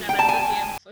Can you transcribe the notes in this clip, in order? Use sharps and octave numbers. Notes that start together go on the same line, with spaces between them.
G5
A5
G#5